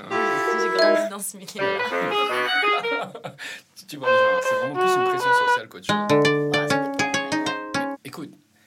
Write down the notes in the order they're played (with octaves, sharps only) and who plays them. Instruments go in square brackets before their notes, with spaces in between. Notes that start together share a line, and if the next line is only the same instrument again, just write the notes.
[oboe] E4 [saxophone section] F4 G4 A4
[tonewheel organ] F#4 A#4
[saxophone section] G#3 D#4 [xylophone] E5 G#6
[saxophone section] G3
B4
F2
G#4
B2
F#5
G#4
A#4
[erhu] C5
C5
F#4
B4
[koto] G#3
D3
D5
D5
C#4
G#4
C#5
D#4
C5
C#4